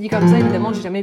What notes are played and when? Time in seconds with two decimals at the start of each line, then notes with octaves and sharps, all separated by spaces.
0.12 E3
0.21 F3
0.31 A#3
0.40 A#2
0.50 G#3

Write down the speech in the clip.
dit comme ça. Évidemment, j'ai jamais